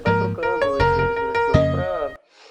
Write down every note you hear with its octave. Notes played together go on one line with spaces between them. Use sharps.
G#2 F3 A#3 A#4
A#4
C#5
F1 F2 C#3 A#4
A#4
A#4
A#4
F2 C#3 A#3 C#4 D#5